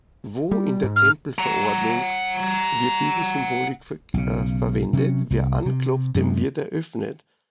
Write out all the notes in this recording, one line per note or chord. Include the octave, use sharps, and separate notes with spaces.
G3
G#2
F6
F#5 A#5
B1 C#3
C3 F#3 C#4
C2
C3
F#2 C3 G#3